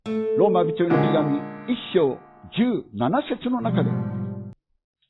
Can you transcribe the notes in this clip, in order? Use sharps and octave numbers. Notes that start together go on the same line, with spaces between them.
A3
A#2 D3 G#3 A#3 C#4
G#2 B2 F3 G3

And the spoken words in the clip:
ローマ人への手紙一章十七節の中で、